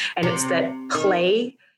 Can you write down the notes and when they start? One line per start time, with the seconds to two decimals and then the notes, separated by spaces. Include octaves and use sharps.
0.23 C3
0.95 D#3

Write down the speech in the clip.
And it's that play